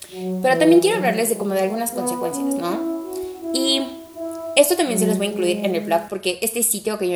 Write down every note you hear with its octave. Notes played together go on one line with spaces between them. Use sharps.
F#3
E3
F#3
G#3
A#3
B3
C#4
E4
F#4
E4
E4
F#3
G#3